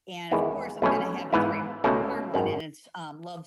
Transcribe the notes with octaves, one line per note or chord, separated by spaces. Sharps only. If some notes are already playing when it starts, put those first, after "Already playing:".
E2 D#3 G#3 B3 E4
B1 B2 A3 C#4
G#2 E3 B3 E4
C#2 B2 A3 C#4
G#1 F#2 D#3